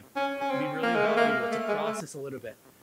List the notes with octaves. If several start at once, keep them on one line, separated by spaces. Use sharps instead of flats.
C#4
C#4
C4
A#3
G#3
A3
A#3
A3
G#3
A3